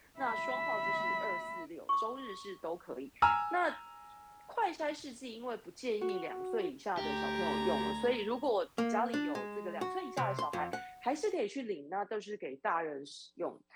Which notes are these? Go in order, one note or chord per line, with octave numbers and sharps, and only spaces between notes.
E5 B5
C#6 D#6
G#5 A#5 E6 F6
F#4
D2 G4 A#5 G#6
A#3
D4
G#3
F#4
C3
C6
F2
F#5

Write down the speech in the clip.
那双号就是二四六，周日是都可以。那快筛试剂因为不建议两岁以下的小朋友用了，所以如果家里有这个两岁以下的小孩，还是可以去领，那都是给大人使用。